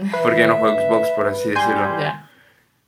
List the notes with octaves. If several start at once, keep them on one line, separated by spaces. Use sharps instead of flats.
B4 E5
G3 G#5 C6 G6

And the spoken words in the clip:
porque ya no juego Xbox, por así decirlo. Ya.